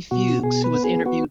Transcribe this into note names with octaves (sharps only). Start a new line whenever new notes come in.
B2 F#4
B2 G#4
B4
B3
G#4
B3 F#4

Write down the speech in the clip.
Fuchs who was interviewed